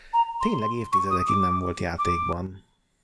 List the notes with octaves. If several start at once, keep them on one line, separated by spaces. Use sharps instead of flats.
A#5
C6
C#6
D#6
D6
D6